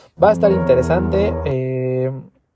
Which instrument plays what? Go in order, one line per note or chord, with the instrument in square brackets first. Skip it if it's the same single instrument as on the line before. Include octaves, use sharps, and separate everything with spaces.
[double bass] F2
[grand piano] C#5
[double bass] E2 [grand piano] A#4
[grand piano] C#5
A#4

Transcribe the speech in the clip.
va a estar interesante. Eh,